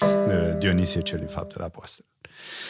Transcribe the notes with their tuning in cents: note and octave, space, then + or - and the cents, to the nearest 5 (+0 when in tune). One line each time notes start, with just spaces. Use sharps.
E3 +0 G3 +25